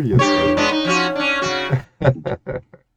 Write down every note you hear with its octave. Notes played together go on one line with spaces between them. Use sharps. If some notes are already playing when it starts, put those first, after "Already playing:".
G2 G4 C#5
G#3 B3 D4
D#4
F3 C#4 F#4
C#4 D4
C#3 F#4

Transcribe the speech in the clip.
you though.